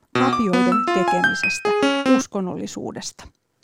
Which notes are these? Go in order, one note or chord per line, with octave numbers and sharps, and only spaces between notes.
B2
D6
B3
E6
F4
G#5
G6
D#7
G#4
C#4
C4